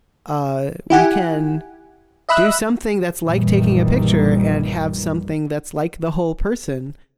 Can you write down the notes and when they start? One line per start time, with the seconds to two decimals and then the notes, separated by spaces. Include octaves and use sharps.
0.90 E4 G4 F#5 G#5
2.29 D#5 E5 B5 E6 F#6
3.24 A#1 F#2 A#2 D#3 E3 G3